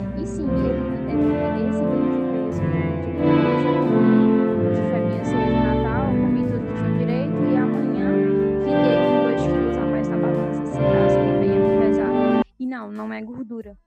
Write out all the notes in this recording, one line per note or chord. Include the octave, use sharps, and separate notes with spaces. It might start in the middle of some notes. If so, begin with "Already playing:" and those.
Already playing: B1 A2 G3
D2 C3 F3 C4
F2 D3 A3 D4
D3 F3 C4
G1 F2 E3
D3 F3 B3 E4 B4
C3 F3 A3 C4
A1 G2 F3
C2 B2 A3 D4 A4
A1 G2 E3 B3
A1 A2 E3 A3
D3 F3 A3
D2 D3 G3
C3 F3 B3 D4 G4
D2 D3 F3
D3 F3 A3
D2 C3 G3 D4 F4
A1 A2 G3 D4
B2 A3 D4 G4